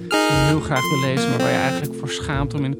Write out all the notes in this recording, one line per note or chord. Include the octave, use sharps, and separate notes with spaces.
D#4 G#4 F6
C6
A#3
C4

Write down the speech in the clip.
die je heel graag wil lezen, maar waar je eigenlijk voor schaamt om in het